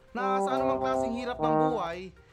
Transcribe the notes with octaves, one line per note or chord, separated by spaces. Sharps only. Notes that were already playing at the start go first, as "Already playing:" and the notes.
G3
C3
C3
D#3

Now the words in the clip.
na sa anumang klaseng hirap ng buhay,